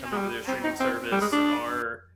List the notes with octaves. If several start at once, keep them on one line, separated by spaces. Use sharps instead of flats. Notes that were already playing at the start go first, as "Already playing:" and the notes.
G#3
G3
C4
D#4
C4
G3
G#3
D4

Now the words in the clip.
coming to don't their streaming service are